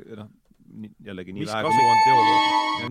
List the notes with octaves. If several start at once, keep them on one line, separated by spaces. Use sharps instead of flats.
A5 C#7
D#4 B5 C#6